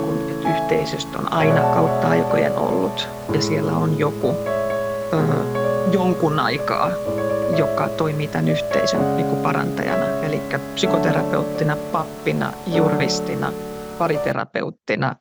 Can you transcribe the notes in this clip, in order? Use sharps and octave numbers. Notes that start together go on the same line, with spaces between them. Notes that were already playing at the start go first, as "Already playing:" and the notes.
Already playing: C#3 E3 A3 C#5
E5 G#5
B2 G#3 C#5 E5
D5 F#5
F#5 A5
D5 F#5
C#5 E5
D5
D5
C#5
A2 G#3
D5
C#5 E5
C#5
B2 G#3
C#5
D5
D5
D5
A2 G#3 D5
C#5
D5
D5
C#5 E5
D5
C#5 E5
C#3 G#3 D5 F#5
C#5 E5
D3 F#3 A3 C#5 E5
D5
D5
D5
D3 F#3 A3 D5
D5